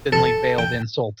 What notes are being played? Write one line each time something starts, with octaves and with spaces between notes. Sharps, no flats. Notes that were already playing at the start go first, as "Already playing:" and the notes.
A4
G5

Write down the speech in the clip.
thinly veiled insult